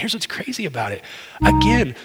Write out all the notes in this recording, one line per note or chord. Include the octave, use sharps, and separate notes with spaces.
C2 D#4